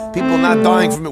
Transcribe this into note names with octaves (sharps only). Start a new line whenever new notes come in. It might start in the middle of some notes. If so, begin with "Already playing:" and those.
Already playing: A3
C4
G3 A3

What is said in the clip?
People are not dying from it.